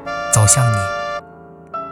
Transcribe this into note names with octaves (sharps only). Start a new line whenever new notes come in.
D5 F5